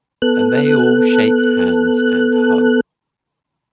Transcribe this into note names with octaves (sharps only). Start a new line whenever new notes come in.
B3 A4 F#6